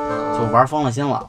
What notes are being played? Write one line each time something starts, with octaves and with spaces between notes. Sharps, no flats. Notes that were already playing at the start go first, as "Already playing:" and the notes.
Already playing: D4 A4
C5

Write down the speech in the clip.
嗯，就玩疯了心了。